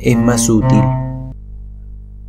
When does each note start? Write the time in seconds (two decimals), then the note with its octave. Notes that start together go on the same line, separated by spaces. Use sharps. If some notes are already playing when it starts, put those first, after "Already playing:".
0.12 A#2
0.61 C3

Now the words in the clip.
es más útil.